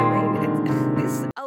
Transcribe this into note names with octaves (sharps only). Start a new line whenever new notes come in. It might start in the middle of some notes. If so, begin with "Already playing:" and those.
Already playing: A#2 D#3 G#3 C4
G3
D#3
D3
C3
C3